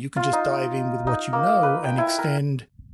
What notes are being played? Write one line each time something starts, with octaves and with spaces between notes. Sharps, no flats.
F4
D#4
D#4
A#3
B4
G5
E4
A#4